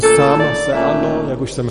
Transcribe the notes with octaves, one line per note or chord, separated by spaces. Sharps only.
A#2 A3 C#4 A4
D5
A#2 A3 C#4 E5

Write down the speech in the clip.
sám se ano, jak už jsem